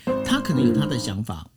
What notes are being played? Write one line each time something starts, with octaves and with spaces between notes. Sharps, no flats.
G#1 C5
G2
D#3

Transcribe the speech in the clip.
他可能有他的想法。